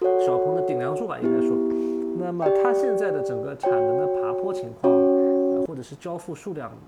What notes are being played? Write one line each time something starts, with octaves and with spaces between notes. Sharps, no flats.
F#4 A4 C#5 F#5
B3 E4 G4
G4 D5 G5
F#4 C#5 G5
C#4 F#4 C#5 G5